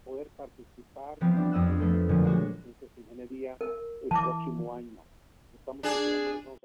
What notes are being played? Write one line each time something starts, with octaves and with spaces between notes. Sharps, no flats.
E3 F3 G3 B3 C4
D4
F2 D#6 E6 F#6
F3 A3 A4 B4
A#2 D3 F3 F#3
G#3 D4 F#4
A#4
E3 A5 D6
D4 G#4